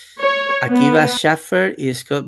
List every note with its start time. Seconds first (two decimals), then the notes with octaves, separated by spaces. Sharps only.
0.19 C#5
0.69 B3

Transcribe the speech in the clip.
Aquí va Schaffer y Scott.